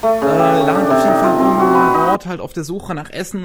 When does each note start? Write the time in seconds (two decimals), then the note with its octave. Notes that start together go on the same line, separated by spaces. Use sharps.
0.03 A3
0.22 C#3
0.39 G4
0.60 C#5
0.75 D4
0.90 C3
1.08 D#4
1.24 F4
1.40 C4
1.60 F#4
1.75 B4
1.94 D#4